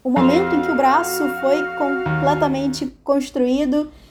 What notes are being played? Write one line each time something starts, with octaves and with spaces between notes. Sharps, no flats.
F2 F#4 C5 F5
D#2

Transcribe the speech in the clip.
O momento em que o braço foi completamente construído